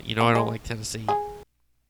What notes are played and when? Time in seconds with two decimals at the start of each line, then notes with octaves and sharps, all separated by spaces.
0.21 B3
0.35 G#3
1.08 G#4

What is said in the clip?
You know I don't like Tennessee.